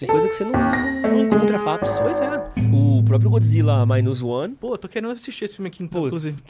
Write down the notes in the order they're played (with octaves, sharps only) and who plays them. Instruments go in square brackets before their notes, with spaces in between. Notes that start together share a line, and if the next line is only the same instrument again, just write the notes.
[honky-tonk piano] A4
D#2
A#6
A3
G#3
G#1
[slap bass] A2 G3 B3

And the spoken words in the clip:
Tem coisa que você não, não, não encontra fácil. Pois é. O próprio Godzilla Minus One. Pô, tô querendo assistir esse filme aqui, então, Pô, inclusive.